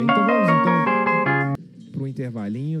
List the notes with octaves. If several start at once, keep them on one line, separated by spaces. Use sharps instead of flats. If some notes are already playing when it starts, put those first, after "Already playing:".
Already playing: A#3
C#4 C#5 F5
C5 D#5
A#3 A#4 C#5
A#4 C#5
G3 G#4 C5
G#4 C5
C#3 F4 G#4